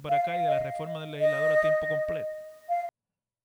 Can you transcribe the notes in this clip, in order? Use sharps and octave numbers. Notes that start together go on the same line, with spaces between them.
F5
D#5
D#5
F5